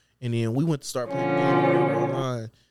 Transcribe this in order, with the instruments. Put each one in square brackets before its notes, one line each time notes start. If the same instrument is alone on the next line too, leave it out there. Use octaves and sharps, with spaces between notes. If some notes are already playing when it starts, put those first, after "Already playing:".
[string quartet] D3 F3 C#4